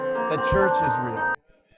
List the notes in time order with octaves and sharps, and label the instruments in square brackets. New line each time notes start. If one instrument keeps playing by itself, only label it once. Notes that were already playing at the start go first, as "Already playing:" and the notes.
Already playing: [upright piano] F2 D3 [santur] C4
[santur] A#3
C4
D4
D#4
D#4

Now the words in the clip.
The church is real.